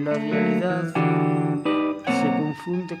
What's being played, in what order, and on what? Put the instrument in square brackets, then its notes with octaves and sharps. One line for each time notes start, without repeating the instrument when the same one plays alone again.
[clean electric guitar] A3
F#3 A3 A#3
E3
D3 E3 D4 F#4 G4
D#4 G4 B4 D5
B1 A#3 C4 C#5 F#5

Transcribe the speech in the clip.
la realidad se confunde